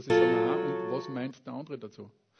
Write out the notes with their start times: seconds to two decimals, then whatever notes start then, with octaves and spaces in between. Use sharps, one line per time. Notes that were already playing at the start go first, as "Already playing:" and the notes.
0.10 F#3 F4 A4